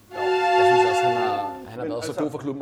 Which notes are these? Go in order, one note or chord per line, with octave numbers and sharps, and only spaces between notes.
F#4 F5 A5